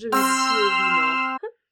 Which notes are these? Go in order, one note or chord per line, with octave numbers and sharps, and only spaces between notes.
C4 C6 E6 F6